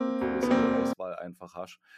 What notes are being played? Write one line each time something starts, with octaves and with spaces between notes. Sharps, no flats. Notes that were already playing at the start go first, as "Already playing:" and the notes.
Already playing: A#3 C4
D2
B3
E1 A#3 C4